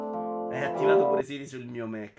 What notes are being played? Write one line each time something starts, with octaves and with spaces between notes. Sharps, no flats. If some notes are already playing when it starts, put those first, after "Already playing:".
Already playing: A3 C4 D4
F3
E3
F3
E3 G3
F3 A3
G3 B3